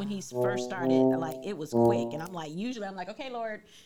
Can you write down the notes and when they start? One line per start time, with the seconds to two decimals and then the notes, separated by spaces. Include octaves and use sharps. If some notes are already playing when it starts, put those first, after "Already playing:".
0.33 B2
0.79 C3
1.73 A#2